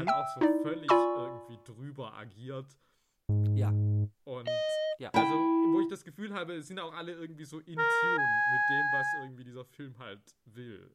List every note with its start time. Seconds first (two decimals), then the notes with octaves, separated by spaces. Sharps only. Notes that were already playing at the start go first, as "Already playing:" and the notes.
0.07 E5 G5 E6
0.41 D#4 E4 D5
0.88 F4 D5 G#5 B5 C#6 E6
3.29 G#2
4.47 D#5
5.14 E4 G5
7.78 A#4
8.18 G#5